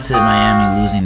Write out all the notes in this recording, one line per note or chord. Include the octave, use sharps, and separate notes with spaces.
F#4 F5 G5 D6 D#6